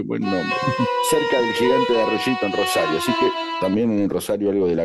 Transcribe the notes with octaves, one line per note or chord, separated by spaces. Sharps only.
F#4
C5
B4
A#4
B4
F#4
F#4
F4
E4
E4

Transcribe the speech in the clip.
buen nombre, cerca del gigante de Arroyito en Rosario, así que también en Rosario algo de la